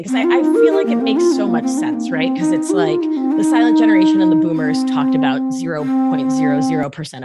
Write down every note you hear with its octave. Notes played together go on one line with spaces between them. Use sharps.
C4
F4
D#4
A#4
G4
A#3
C4
F4
C4
A#3
C4
D#4
A#3
C4
D#4
G4
F4
D#4
C4
D#4
C4
C4